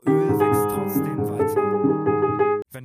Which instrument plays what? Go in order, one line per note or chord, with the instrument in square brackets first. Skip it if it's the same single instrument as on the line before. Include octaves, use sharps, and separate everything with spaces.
[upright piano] D#3 G4
G#2
G#4
G#2
G3
D#3
G#2
G#2 A4
G#4
G3
G#4
D#3
G#4
G#2 G#4
G#4
G#2
G#4